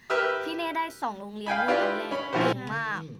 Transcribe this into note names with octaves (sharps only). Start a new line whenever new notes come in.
G4 A#4 B4 E5 E6 F6
F5 G5 G#5 B5
E4 F4 G4 B4 D5
C#4 B5
E3 F3 E4 F#4 G4 C5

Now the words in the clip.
พี่เน่ได้สองโรงเรียนด้วยตอนแรกเก่งมาก